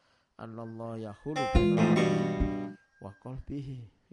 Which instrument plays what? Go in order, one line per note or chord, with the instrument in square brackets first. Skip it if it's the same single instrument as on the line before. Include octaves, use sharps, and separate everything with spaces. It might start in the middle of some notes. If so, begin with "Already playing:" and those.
[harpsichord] C4
[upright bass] E3 G#3 [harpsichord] F4
[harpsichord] A1 F2 G#2
G2 B2 C#6
[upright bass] D4